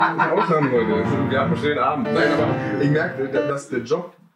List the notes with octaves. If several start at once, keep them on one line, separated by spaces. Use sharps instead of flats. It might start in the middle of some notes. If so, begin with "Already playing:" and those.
Already playing: E3
F2 F3
G2 G3
A#2 A#3
D3 D4
E3 E4
D3 D4
A#2 A#3
C3 C4
D4